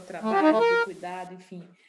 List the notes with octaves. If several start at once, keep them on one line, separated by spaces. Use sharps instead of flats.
A3
G4
D#4
A3
A#4